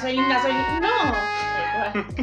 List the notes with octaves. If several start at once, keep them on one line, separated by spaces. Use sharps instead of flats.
F#4 C6
B5
F#4 A#5
G#4 A5
G#4 G#5